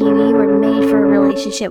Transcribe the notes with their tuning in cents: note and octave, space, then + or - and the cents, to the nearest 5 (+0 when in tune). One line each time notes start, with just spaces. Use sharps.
C#4 +0 A4 +0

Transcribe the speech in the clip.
you. You were made for a relationship